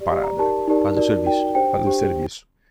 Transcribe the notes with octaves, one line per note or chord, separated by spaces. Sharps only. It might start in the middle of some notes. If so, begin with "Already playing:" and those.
Already playing: G4 D5
G4 D5
A#5
D#4 G4 A#4 D5 A5
D#4 G4 A#4 D5
D#4 F#4 A#4 D5
D#4 F#4 A#4 D5 G5
D4 G4 C5 G5
D4 G4 C5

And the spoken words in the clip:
parada Faz o serviço. fazer o serviço.